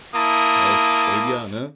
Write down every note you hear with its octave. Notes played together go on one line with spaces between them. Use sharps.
A#3 E4 A5 D#6